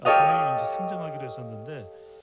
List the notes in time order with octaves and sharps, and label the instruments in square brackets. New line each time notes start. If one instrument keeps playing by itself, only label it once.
[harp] G4 A4 C#5 D#5 F5